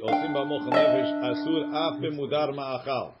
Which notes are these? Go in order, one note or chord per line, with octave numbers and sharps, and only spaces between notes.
D4 F5 G5
D#5 E5 A5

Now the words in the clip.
Osim ba mochel nefesh asur af b'mudar ma'achal.